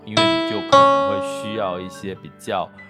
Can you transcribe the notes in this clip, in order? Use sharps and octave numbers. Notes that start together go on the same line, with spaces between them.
E4
C#4